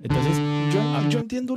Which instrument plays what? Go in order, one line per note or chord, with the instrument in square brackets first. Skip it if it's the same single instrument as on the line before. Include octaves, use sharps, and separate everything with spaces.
[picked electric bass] D3